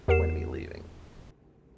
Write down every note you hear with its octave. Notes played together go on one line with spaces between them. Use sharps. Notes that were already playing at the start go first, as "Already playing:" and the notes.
E2 G4 A#4 F#5 C7 E7